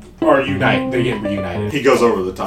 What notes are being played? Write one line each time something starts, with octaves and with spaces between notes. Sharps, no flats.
E4
C#5
G2
C3
C4
C3
B5
D5
D5
G#2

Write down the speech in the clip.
are unite. They get reunited. he goes over the top.